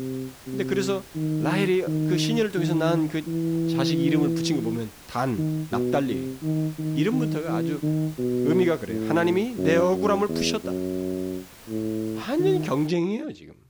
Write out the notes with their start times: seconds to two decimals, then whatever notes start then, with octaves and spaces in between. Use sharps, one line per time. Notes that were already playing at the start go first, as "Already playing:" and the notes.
Already playing: C3
0.47 C3
1.16 D#3
1.87 D#3
2.57 D#3
3.27 E3
5.38 D#3
5.72 B2
6.07 C3
6.43 D#3
6.78 D#3
7.12 D#3
7.48 E3
7.83 D#3
8.18 B2
8.89 A2
9.58 F#2
9.93 F#2
10.28 E2
10.64 F#2
11.69 A2
12.39 D#3